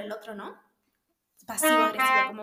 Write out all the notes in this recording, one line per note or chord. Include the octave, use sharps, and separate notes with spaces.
D#4
C4